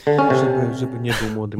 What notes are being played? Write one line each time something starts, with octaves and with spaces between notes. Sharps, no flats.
D3
C#4
C3